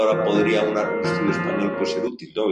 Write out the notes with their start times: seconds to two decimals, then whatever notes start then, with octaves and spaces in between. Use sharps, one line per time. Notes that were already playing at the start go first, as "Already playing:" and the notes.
Already playing: A#3
0.12 F3
0.35 F3
0.57 C#4
0.81 A#3
1.04 F3
1.28 F3
1.51 C#4
1.74 A#3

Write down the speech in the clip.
ahora podría un estudio español pues ser útil, ¿no?